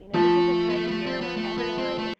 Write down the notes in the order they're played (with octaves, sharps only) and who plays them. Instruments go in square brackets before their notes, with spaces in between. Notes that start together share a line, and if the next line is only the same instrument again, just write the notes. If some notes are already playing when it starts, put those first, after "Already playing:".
[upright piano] F3 [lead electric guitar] A3
[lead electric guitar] B3
A3
B3
A3
C4
B3
A3
B3
C4
A3